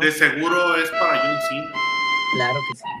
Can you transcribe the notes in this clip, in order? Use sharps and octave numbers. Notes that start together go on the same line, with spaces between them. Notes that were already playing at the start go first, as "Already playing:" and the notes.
F6
E5
C6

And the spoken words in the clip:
De seguro es para John Cena. pues. Claro que sí.